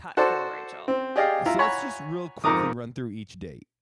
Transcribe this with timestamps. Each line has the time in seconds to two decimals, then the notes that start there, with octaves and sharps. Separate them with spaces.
0.17 F#4 A4 C5 D5 A5
0.88 C4
1.16 G4 G#4 D5 D#5 F5 G5
1.46 E4 F4 A#5
1.59 C#5 F#5 G#5 A#5 B5 C#6
2.44 F2 G#2 A#4 A#5 D6 D#6